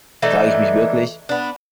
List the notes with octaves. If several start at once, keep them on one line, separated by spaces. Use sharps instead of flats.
E3 A3 D4 D#4
B3 D4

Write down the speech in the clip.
frage ich mich wirklich,